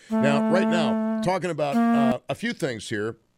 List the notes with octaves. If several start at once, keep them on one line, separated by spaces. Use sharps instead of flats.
A3
A#3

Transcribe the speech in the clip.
Now, right now, talking about uh, a few things here.